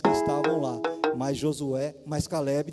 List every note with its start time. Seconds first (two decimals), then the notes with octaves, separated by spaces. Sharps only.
0.04 F#3 E4 G#4
0.44 D#3
0.84 E3
1.04 D#3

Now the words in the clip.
que estavam lá. Mas Josué, mas Caleb